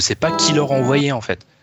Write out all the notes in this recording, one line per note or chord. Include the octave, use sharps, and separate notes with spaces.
G#2 E3 G3 E4
G2 D3 F#3 A3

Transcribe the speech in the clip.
sais pas qui leur envoyer en fait.